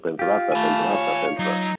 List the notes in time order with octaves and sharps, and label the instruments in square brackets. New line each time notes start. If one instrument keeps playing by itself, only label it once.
[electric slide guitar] F4 G4 [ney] F5
[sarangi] A3 [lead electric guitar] G#5 B5
[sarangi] C#5
[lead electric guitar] F#3 [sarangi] D#4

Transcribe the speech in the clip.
pentru asta, pentru asta, pentru asta.